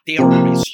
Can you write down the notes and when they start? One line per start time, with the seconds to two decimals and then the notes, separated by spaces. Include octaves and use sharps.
0.18 C3 F3 A#3